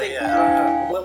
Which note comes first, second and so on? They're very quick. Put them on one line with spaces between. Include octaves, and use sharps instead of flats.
D4 G5 F5 E4 G#5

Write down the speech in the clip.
think yeah, I don't know. When,